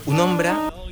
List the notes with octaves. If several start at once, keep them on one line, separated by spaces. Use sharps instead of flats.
D4
D#4